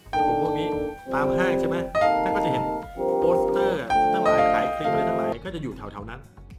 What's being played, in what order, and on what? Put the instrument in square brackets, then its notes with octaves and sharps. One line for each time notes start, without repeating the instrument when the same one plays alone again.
[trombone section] D#3 A#3 D4 A4 [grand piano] G5
[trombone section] F2 C3 G3 C4
[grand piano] D#5
[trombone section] C3 D#3 A#3 D#4 A4 [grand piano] F5
[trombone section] G2 F3 C4 G4 A#4
[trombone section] D3 F3 A3 [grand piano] G5
[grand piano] D#5
F5
[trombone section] F2 C3 F3 A3 [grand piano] F5